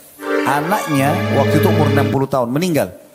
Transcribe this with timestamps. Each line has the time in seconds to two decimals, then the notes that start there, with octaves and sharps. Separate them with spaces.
0.16 D4 G4 A4 A#4 C5 D5
0.58 C#5 D6
0.95 G#2 A3 G#4 D5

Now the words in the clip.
Anaknya waktu itu umur 60 tahun meninggal.